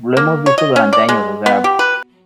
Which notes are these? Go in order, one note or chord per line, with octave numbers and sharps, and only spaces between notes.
A#3
C#5
D#5
C#4
D5
G#3
B3
G4
B4